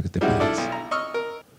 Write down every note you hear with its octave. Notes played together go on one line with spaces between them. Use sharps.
F3 G3 G#3 D#4 E4 F#4
D4 E4 F4 A4 D5
B1
A#5
D#5 C#6 E6 F6
A#4